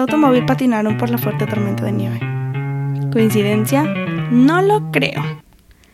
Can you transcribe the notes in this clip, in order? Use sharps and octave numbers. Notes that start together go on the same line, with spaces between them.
A3
D#3
D#3
D3
B2
C#3
D3
C#3
A2
A#2
C3
C#3
C3
B2
C3
B2
C#3
G3
F#3
E3
D#3
D3
D#3